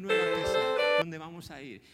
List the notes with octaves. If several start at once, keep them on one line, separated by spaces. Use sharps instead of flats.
E3 A4 C5
E3
A4 C5
G3
A4 C5
C4
D4 B4 D5